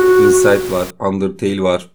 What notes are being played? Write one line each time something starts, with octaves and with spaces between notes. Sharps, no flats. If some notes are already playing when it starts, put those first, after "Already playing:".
Already playing: F#4